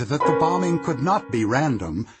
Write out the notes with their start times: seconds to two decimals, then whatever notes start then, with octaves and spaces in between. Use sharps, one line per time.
0.20 C#4 A#4 B4 B5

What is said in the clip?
that the bombing could not be random